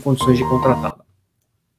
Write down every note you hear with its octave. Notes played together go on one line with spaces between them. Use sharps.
D#2 C6
A#5
D#3 A#3 A#5